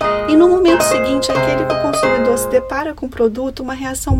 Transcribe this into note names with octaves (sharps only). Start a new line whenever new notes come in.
A#2 G#3 D#5
A#2 G#3 C5
D#5
C5
D#5
C3 G#3 C5
D#5
D#5
A#2 G#3 C5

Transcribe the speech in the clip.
E no momento seguinte, aquele que o consumidor se depara com o produto, uma reação